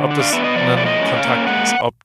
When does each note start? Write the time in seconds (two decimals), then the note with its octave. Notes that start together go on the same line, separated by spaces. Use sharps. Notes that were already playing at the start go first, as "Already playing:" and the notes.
Already playing: D3 E5
0.11 D4
0.20 F5
0.33 B3 E5
0.44 D#5
0.56 F3 D5
0.77 A2 D5
0.86 D#5
1.02 C#4
1.17 F5
1.24 A#3
1.47 G#3 F#5